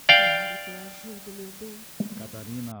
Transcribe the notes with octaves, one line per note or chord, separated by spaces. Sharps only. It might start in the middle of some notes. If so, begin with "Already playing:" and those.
D5 F5 G5